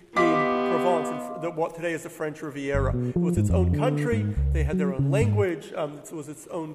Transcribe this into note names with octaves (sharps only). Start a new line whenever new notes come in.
B3 G4 D#5 F5 C6 D6 B6
G1
B2
F3
G#2
F2
D3
G#2
C#2
F#3
C#3
G#2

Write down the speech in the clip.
in Provence, in the, what today is the French Riviera. It was its own country, they had their own language, um, it was its own